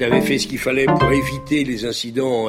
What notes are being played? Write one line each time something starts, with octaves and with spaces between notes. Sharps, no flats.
D#3 G3 A3
D#3 F#3 D4 F4
C2 C#3 C5 C6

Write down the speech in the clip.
avait fait ce qu'il fallait pour éviter les incidents